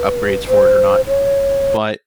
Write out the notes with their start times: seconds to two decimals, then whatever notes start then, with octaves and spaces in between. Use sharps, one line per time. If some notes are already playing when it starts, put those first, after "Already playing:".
Already playing: B4
0.48 C5
1.07 C#5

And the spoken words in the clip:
upgrades for it or not. But